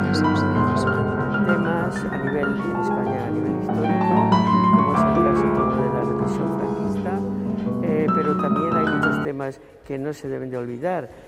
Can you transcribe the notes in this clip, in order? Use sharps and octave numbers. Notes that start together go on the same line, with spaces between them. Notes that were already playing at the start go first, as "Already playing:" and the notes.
Already playing: G1 F#2 F6
D#3
B5
G1
E1 C6
C3
F6
E1
C#2
G3 F6
F6
C#2
F#6
C2 F6
A6
F#3
A#6
C2
A6
C#2 F6
F3 C#6
A5
G#3
G#5
G#1 G5
D#3
F#3
A1 F#5
G5
F#3
A5
A1
A#5
F#2 B5
C6
F#3
C6
F#2
C#6
D2 D6
F3 D6
G#3 C#6
F1 D6
C#3
F3
C2
E3
G#3
G2
G3
B3
F1
B2
F#3
F#2 E6
F#3 E6
D#6
F#2
D#6
F1 E6
F#6
D3
F6